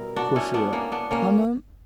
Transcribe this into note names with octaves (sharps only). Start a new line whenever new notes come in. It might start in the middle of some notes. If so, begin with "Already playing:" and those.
Already playing: B2 G3 E4 A#4
D4 F#4
C#4 E4
B3 D4
A#3 C#4
B3 D4
A#3 C#4